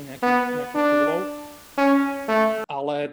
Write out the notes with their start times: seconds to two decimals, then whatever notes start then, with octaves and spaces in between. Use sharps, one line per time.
0.23 B3
0.75 D4
1.78 C#4
2.28 A3